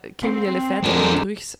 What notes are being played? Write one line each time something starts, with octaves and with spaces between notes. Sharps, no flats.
C4
F2 D3 G#3 D4 A#4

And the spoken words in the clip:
criminele feiten en drugs.